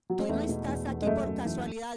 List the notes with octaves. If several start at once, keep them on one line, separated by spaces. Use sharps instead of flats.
F#3
G#3
E2 A3
B2
E2
E2
G#3
F#2 A3
F#2
E3